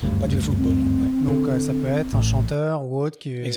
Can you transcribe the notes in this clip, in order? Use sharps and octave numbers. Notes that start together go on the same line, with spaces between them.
F#1 D2 G2
C4
D3
A1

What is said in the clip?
Pas que foot. football, non. Ouais. Donc euh, ça peut être un chanteur ou autre qui